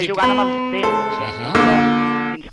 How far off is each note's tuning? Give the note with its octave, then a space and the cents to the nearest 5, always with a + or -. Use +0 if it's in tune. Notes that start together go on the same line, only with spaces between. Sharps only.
B3 +45 B5 +35
G#3 +35 A4 +0 C5 +0
D3 +0 F3 +0 A#3 +35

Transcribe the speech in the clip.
i que- jugant amb els temps, diguem, Ahà. no? De, fins